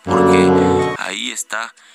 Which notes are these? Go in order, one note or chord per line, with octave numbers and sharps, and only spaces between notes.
F#2 D3 G3 A#3
B2 D3
D#5 C#6